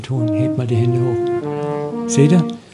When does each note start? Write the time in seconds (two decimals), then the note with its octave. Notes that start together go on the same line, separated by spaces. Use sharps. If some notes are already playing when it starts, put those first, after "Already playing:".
0.16 D#4
0.70 F4
1.41 D3
1.91 A#3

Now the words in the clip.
tun? Hebt mal die Hände hoch. Seht ihr?